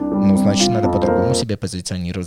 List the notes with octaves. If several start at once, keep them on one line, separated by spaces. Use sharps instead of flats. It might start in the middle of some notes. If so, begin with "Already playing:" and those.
Already playing: C2 D4
G3
C3
F4
F2
C5
A#3 A#4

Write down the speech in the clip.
ну, значит, надо по-другому себя позиционировать.